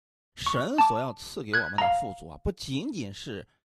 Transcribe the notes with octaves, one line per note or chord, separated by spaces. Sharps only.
C#6
A5 D6
F#6 G#6
F5 A#5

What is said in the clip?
神所要赐给我们的富足啊，不仅仅是